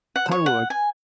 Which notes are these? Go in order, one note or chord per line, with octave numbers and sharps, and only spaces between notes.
F#5
C#5
F#5
G#5